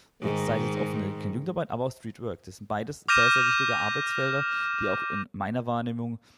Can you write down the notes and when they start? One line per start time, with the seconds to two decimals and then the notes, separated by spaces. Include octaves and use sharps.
0.22 G#2 D#3
3.08 D6 F6 G6 A#6 D#7 E7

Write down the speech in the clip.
Jetzt sei es jetzt offene Jugendarbeit, aber auch Streetwork. Das sind beides sehr, sehr wichtige Arbeitsfelder, die auch in meiner Wahrnehmung